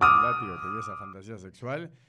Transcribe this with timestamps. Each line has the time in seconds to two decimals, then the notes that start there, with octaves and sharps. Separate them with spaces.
0.01 D6 D#6 F6